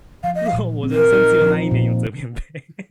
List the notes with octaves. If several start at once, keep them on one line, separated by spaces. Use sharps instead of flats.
F3 F5
D#5
F5
A#2
C4
A#4
D#4
F3
A#2